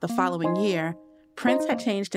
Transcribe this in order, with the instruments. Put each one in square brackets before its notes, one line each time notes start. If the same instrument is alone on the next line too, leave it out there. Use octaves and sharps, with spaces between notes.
[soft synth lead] A#3
C4
[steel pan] D#4 C5 D#5 G#5 C6
[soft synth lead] F4 [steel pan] C5 D#5 A#5
[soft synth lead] D#4
A#3